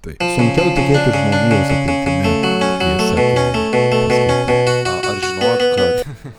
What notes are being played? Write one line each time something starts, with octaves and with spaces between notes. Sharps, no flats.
F3
C#3
F3
C#3
D4
C#3
D4
C#3
C#3
C#3
C#3
A3
F#3
C#4
F#3
A3
B2
C#4
A3
B2
A3
B2
C#4
B2
F#4
F#4
F#4
F#4
B3
B3
B3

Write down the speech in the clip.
Tai sunkiau tikėti žmonijos ateitimi šviesia, kai paskaitai. Ar žinojot, kad